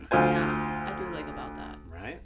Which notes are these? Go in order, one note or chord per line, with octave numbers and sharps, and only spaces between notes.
D2 F4 C5 G#5